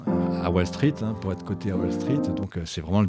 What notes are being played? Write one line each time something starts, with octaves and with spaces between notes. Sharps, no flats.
F2 F3 G3
G2 F3 A#3
D#4
C4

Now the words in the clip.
à Wall Street, hein, pour être coté à Wall Street, donc euh, c'est vraiment le